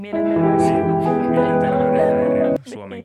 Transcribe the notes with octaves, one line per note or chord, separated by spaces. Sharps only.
G#3 E4
E3
G4
E3
G4
E3
B3 G#4
E3
B4
G#3
C#5
B3
C#5
B3 D#5
C#3 C#5
D#5